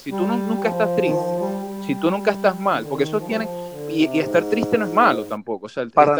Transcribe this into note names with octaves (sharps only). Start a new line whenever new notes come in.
G3
F3
D#3
F3
G3
G3
G3
D#3
D3
D#3
F3
G3
F3
D3
C3
G#2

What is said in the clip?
Si tú nunca estás triste, si tú nunca estás mal, porque eso tiene, y, estar triste no es malo tampoco, o sea,